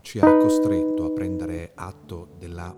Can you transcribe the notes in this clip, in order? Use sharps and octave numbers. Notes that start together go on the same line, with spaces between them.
D#4 B4